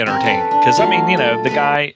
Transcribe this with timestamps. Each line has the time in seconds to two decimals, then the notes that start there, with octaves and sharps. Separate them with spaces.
0.06 C4 C#4 A#4
0.24 A4 B4
0.51 D4
0.77 F#3 A3 F4 F5
1.17 A4
1.47 G#3 A3 B4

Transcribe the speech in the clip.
entertaining because I mean, you know, the guy